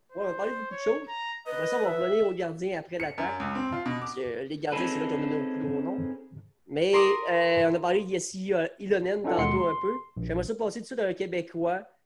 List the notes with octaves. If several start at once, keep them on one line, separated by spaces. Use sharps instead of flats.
C5
C#5
A#5
B4 D#5
E5
C#7
F#2
C#2
C4
F4
B2
D6
C4 C#4 D#4 G#4 A4 B4
A#4 C6 D6 D#6
C#4 D#4 F4 A4 F#5
D#2 B2 G#3 C6 C#7
C6
A#1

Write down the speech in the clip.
Oui, on a parlé beaucoup de choses. Après ça, on va revenir aux gardiens après l'attaque. Parce que les gardiens, c'est là qu'on a nos plus gros noms. Mais euh, on a parlé d'Yessi euh, Ilonen tantôt un peu. J'aimerais ça passer tout de suite à un Québécois.